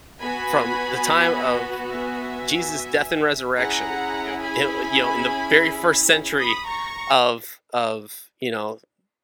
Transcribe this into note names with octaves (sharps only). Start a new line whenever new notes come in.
B3 F#4 G#5 B5
E5 G#5
C#4 E4 G#4 F#5 A#5
G#5 B5
B5 D#6
A#5 C#6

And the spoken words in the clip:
from the time of Jesus' death and resurrection. Yeah. You know, in the very first century of of you know